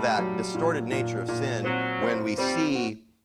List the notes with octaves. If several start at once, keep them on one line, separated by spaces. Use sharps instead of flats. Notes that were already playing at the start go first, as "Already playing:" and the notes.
Already playing: A#2 G3 A3
F#3
A#2
A#2
A#2
F#3 C4
C5
G3 C4
F#4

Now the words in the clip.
that distorted nature of sin when we see